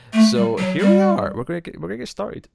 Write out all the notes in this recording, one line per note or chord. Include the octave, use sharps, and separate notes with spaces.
A3
G3
F#3
G3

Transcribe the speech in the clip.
So here we are. We're gonna get we're gonna get started.